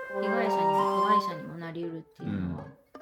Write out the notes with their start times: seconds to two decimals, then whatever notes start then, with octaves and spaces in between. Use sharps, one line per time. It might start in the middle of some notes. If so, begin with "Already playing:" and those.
Already playing: C5
0.12 G3
0.45 A#5
0.73 A#5
0.79 C6